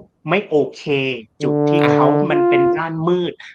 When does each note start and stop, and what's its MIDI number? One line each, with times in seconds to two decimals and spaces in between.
1.43 2.24 50
2.31 2.76 65